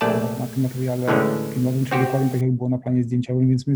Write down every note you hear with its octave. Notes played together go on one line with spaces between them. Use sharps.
A#1 A3 D5 A5
A2 D3 E3 G#3 C#4
C4 F#4 G4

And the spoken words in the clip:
e, na tym materiale filmowym, czyli dokładnie tak, jak było na planie zdjęciowym, więc my